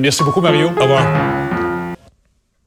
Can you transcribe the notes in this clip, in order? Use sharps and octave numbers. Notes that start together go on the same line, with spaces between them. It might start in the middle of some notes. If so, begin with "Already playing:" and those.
C#6
F3
G#4
D#2
C#2
F2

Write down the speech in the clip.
Merci beaucoup, Mario. Au revoir.